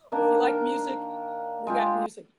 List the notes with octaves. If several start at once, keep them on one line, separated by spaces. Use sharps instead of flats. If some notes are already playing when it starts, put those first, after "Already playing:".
D#3 A#3 D4
A#4
G#3 F4 G4